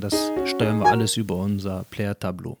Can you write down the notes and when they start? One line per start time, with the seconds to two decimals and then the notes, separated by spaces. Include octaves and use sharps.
0.12 D#4 G#4
0.36 C#4 F#4
0.61 D#4 G#4
0.84 F#4 A#4 G#5